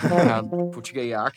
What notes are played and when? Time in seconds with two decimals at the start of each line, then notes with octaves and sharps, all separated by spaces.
0.10 F3
0.52 F3